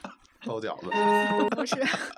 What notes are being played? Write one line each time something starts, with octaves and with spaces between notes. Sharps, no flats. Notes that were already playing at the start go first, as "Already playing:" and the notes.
G#3 A#5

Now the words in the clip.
包饺子，不是，